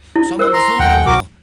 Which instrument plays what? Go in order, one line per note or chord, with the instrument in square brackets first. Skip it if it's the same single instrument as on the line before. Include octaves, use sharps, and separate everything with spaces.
[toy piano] E4
A#4 C5 E6
[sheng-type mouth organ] A#5 C6
[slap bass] D#2 F#3 [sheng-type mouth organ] F#5 G5
[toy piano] G#5
[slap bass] B1 [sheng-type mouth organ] F#4 A#4 D6